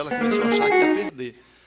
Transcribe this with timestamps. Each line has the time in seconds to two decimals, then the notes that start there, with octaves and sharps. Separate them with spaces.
0.11 B3
0.21 A#3
0.31 G#3
0.41 A#3
0.52 G#4
0.62 G#4
0.72 F#4
0.82 D#4